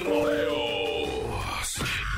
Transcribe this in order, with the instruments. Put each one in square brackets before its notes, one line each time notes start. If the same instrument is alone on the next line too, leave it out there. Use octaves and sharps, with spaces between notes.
[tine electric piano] D4 A#4 D5